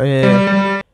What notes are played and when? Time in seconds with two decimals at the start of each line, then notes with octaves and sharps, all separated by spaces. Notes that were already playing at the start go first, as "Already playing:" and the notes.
0.23 G3
0.47 G3